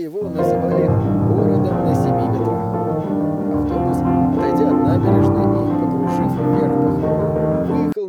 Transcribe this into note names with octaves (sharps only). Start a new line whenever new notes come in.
F2
D#3 A#3 F4 C5
F2
D#3 A#3 F4 C5
A1
G2 D#3 A#3
A1
G2 D#3 A#3
A#1
A#2 F3 C4 F4
A#1
A#2 F3 C4 F4
A2
F3 A#3 F4 A4
A2
F3 A#3 F4 A4
D#3
G3 A#3 D4
D#3
G3 A#3 D4
D2
C3 F3 C4 F4
D2
C3 F3 C4 F4
D3
F3 C4 F4 A4
D3
F3 C4 F4 A4
A1
A2 G3 D4 G4
A1
A2 G3 D4 G4
D3
F3 C4
D3
F3 C4
C2
C3 F3 A#3 D4
C2
C3 F3 A#3 D4
D#2
D#3 A3 D#4
D#2
D#3 A3 D#4
F2
D3 A3